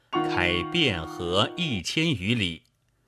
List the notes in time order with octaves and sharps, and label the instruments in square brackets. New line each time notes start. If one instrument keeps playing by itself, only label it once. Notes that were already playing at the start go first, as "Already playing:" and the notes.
[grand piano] D#3 F4 F#5 C#6 F7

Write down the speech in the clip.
开汴河一千余里，